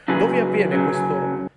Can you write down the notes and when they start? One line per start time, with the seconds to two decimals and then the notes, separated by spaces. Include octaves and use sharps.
0.08 F#2 C#3 F#3 G#4 B4
0.71 F#2 C#3 F#3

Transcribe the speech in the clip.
Dove avviene questo,